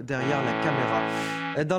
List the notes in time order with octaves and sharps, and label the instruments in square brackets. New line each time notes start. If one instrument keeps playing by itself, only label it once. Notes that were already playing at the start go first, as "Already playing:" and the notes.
[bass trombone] A2 [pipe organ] E3 C#4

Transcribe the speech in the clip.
derrière la caméra. Dans